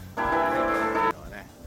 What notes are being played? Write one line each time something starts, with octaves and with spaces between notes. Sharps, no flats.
A#3 D4 E4 G4
E3 E5 G5
C5 D5
A2
A4
D#4 E4 A4